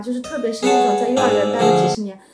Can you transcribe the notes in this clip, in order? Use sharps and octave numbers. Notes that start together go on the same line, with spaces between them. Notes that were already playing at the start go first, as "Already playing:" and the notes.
D#5
G#4 B4 C#5 F#5 A5
G#2 D4 E4 G#5
D3 F3 A3 G#4